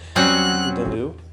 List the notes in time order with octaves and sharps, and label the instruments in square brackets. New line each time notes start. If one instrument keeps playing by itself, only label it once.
[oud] F#3 F#4 [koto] G3 C4 C#4 [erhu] F#6